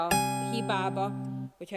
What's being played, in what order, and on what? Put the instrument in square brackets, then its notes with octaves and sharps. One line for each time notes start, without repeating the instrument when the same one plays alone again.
[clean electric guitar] C3 G3 [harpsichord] G#5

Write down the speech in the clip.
a hibába, hogyha